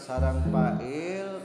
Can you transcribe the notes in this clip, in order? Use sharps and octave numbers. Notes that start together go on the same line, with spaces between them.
D#2
E3 G#3